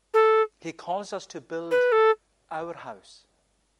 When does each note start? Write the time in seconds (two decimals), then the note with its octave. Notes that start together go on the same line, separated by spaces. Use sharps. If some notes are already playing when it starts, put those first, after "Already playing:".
0.14 A4
1.71 B4
1.92 A4